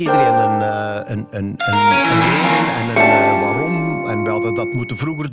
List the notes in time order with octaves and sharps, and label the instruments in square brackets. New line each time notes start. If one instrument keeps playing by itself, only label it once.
[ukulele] D4 A#4 C5 G5
[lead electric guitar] F5
A#4
C#4
E3
F2
A#3 C#4
[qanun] G3 C#4 D4 [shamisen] A3 A5 [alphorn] F4 [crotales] C#7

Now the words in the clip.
iedereen een, eh, een, een, een, een reden en een eh, waarom. En we hadden dat moeten vroeger